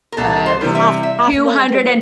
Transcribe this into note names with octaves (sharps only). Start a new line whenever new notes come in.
A#4
C2 A4
C5
C3 E3 G3
E5
E5